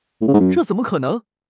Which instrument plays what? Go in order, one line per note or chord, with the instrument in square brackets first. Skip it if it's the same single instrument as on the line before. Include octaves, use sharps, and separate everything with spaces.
[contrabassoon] A2
C#3
G#2
F#2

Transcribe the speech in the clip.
这怎么可能？